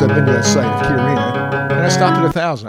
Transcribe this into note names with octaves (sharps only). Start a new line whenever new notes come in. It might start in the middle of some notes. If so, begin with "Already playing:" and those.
Already playing: G#2 E3 G#3
C#3
C#3
G#3
B3
C#3
B3
C#4
C#3
C#3
C#3
F#3
E4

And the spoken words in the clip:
I've been to that site of Key Arena, and I stopped at a thousand.